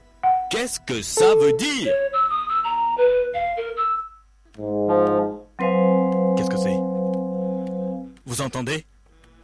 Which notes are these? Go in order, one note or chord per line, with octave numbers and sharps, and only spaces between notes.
F#5
A4
C#5
E6
D#6
E6
A#5
B4
F5
A#4
E6
G#2
F3
F#3 C4 B4 C5 F5 G#5